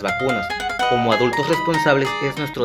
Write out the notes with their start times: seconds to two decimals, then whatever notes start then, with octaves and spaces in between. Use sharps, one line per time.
0.08 F5
0.19 D#5
0.29 F5
0.50 G#4 G#5
0.60 F#5
0.69 F5
0.79 B4 D#5 F#5
1.12 G#4 G#5
1.33 A#5
1.43 B4 D#5
1.53 B5
1.74 D#4 A#5
2.05 G#4 D5
2.37 D#4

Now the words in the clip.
vacunas. Como adultos responsables es nuestro